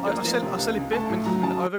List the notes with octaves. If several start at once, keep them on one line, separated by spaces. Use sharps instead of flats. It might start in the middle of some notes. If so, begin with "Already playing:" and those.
Already playing: F3 C#4 A#5
A#3
F3
C3
C#2
C#3
A3 A5
A2
F#3 A#5
C#3 A5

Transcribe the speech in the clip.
Det og, også og, det, selv, og selv i bedst, men, men, og jeg ved